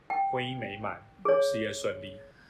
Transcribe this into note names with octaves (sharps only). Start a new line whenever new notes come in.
G5
G#4 C#5